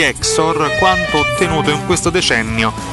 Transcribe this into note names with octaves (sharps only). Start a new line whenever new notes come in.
A4
D#5
D5
G3